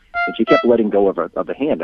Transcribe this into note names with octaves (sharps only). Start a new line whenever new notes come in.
F5
E5